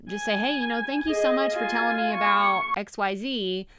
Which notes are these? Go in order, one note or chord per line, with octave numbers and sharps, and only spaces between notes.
G#5
G#4 D#5
F4 G#5
C#6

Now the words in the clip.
Just say, hey, you know, thank you so much for telling me about XYZ,